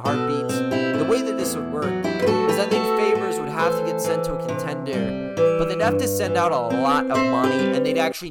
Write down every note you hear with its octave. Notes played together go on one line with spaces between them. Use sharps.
B2 F#4 A4
C4
E4 G4
A3 E4
E2
F#3 F#4
E4 G4
B4
A3 F#4 A4
G4 B4
A3 F#4 A4
A3
E3 A4 C5
E3
C3
G3
E3
G2
E3
C4
C4 C5 E5
G4 B4
G3